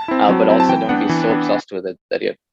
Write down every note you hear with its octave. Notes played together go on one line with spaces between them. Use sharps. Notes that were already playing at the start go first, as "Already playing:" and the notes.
Already playing: A5
C4 E4
F#3
C4 E4
A5
E3 G5
B3 D4 F#5
E3
B3 D4